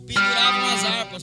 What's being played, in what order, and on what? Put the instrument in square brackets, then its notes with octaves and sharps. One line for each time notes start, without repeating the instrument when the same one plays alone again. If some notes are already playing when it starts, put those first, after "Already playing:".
[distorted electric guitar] G3 [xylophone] F6
[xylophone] D#6